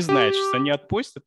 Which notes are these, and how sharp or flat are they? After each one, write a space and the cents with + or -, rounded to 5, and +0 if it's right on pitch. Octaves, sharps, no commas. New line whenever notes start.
G4 -10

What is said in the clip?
знают, что они отпустят,